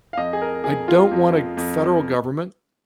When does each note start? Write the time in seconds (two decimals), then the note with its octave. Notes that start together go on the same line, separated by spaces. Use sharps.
0.13 F5
0.17 F2 D#5
0.33 G#4
0.42 A#4
0.64 F2 G#4
0.88 F4
1.11 F2
1.57 F2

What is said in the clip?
I don't want a federal government